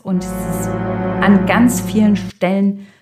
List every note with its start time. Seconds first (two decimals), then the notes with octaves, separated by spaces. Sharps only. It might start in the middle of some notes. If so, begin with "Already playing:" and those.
0.13 A1 F3 F#3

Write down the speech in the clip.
und es ist an ganz vielen Stellen